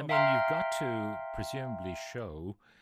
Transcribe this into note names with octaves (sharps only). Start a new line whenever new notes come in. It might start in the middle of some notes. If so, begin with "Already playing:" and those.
E5 F5 G5 A#5 C6 F6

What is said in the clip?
I mean, you've got to presumably show